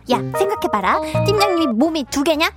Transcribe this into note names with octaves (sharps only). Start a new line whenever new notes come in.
C3
A#4 D#5
D#4
A#1 D#4 D#6
D5 E5 D6